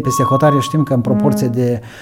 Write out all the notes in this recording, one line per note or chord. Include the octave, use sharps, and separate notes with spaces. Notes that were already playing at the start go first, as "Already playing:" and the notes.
C#6
G#3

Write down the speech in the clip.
peste hotare știm că în proporție de